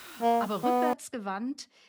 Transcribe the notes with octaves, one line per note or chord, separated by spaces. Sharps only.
A#3
B3